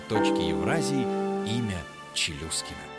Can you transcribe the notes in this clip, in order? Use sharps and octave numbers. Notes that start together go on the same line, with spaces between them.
G3 D4 E4 B4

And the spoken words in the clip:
точке Евразии имя Челюскина.